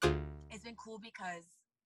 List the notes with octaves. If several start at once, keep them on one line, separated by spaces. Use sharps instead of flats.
D2 F4 G#4 C5 D6 F#6